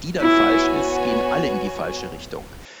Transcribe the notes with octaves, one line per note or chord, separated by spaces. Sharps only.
B3 E4 F#4 C#5 G#5